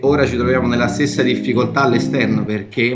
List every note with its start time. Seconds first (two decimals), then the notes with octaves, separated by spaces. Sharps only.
0.03 E2 B2 F#3 A3 D4
0.41 F2 C3 F3 G#3 C#4
0.78 A#2 F#3 A3 D4
1.16 B2 G#3 C4 D#4
1.54 A2 E3 A3
1.91 D3 G3 C4 E4
2.30 C3 D#3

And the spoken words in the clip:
ora ci troviamo nella stessa difficoltà all'esterno perché